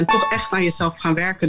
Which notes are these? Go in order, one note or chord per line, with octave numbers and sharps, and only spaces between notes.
A5 C#6